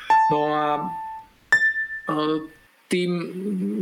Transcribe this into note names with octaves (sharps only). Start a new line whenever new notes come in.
A5
A6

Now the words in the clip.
No a, a tým,